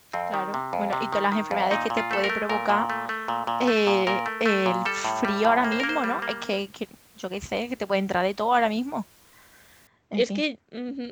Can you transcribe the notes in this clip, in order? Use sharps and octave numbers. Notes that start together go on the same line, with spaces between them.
F2 C4
D#3
C3
F2
C3
D#3
D#3
F2
A#2 D#4
A#2
F4
A3 A4
A#4
A3
A#2 A#4
A#2
A3
A3
A#2
A#2
A3
A#2
A#2 A#4
A3
A3
A#2
G3 A4
A2
G3
A2
A#3
C5
A#4
A#3
C5
G3
A#3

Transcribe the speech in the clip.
Claro, bueno, y todas las enfermedades que te puede provocar eh, el frío ahora mismo, ¿no? Es que, yo qué sé, que te puede entrar de todo ahora mismo. es que